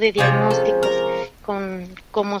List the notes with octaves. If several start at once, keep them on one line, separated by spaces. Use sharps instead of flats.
C3 F3 G#3 C#4 G#4
A4
A#4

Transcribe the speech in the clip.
de diagnósticos con como